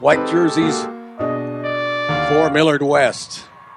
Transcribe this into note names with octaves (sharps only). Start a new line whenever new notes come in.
G#3 C4 D#4 G4 A4 B4
A#3 F#4
B2 D4 G#4 D#5
D5
D#2 D3 G4 F5 D6